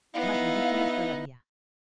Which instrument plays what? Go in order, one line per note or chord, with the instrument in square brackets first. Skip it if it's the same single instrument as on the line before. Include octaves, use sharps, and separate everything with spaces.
[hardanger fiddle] B3 D#4 [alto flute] E4 [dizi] F5